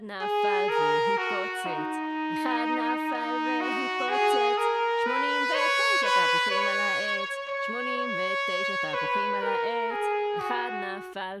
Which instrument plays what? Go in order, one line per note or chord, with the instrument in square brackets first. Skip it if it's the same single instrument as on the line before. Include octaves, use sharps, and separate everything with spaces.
[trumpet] G#4
A#4
F#4
D#4
D#4
F#4
G#4
A#4
B4
C#5
B4
C#5
C#5
C#5
B4
A#4
G#4
F#4